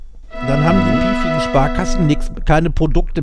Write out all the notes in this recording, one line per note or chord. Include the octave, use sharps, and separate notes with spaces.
B3 E5